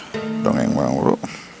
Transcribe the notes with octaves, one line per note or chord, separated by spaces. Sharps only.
D#3 A3